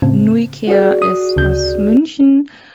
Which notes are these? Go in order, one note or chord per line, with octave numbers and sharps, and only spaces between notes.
A2 C#3 C4
F#4 G#4 D5
D#6
D2 C#3 G6